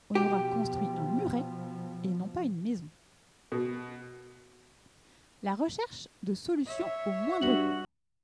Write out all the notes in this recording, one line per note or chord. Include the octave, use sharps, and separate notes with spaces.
B2 F3 G4
B2
C#5 E5
G2 F#4 F#7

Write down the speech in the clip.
on aura construit un muret et non pas une maison. La recherche de solutions au moindre coût.